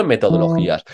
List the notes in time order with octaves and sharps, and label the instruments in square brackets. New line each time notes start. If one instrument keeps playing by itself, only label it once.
[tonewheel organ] E3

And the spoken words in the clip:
en metodologías